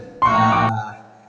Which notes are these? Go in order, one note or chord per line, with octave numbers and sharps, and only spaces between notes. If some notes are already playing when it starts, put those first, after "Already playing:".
C6
A#2 F3 A#3 D#4 F#4 C#6
D6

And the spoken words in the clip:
tah